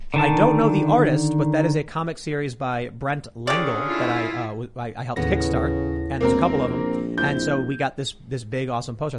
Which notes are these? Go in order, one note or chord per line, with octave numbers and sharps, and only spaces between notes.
D3 D#3 A5
D3 C#4 G4 G#4 D5
E4 F4
D#2 A2 C#3 A3 B3 A#6
E1 A#3 C4 A#4
A#1
C4 E4 G6